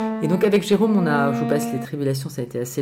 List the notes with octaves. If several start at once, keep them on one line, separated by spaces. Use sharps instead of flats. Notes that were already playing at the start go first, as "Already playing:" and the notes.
Already playing: A3
A#3